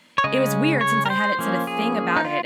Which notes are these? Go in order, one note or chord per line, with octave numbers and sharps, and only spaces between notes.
C#5
C#3 G#3 C#4 D#5
C#5
A#4
C5
F3 A#3 C#4
G#4
D#4
F4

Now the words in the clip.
It was weird since I hadn't said a thing about it.